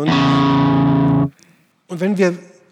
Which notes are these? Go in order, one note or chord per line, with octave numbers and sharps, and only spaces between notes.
E2 C#3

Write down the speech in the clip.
Und, und wenn wir